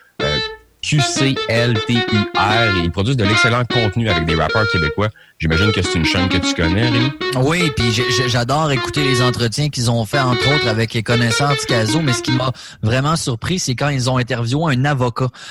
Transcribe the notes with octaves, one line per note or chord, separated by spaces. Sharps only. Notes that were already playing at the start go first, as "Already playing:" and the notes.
A4
F4
D#4
A4
A4
A4
F#4
F#4
F4
F4
F#4
F4
D#4
F4
F#4
F4
A4
A#4
A#4
A4
F#4
D#4
C4
C#4
C#4
D#4
D#4
C#4
D#4
F#4
A4
F#4
F#4
F4
F#4
F4
F#4
A4
F#4
A4
A#4
A4
F#4
D#4
F4
D#4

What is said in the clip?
Euh, QCLTUR et ils produisent de l'excellent contenu avec des rappeurs québécois. J'imagine que c'est une chaîne que tu connais, Rémi? Oui, puis j'adore écouter les entretiens qu'ils ont fait, entre autres, avec les connaisseurs Ticazo, mais ce qui m'a vraiment surpris, c'est quand ils ont interviewé un avocat,